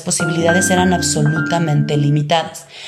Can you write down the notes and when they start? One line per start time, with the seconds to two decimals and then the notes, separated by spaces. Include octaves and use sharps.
0.20 F3 F6
0.39 G2
0.49 G6
0.58 C4
0.78 F2 G6
0.97 D3
1.17 A3
1.26 G6
1.36 D4 F6
1.56 D3
1.76 A3
1.95 D#4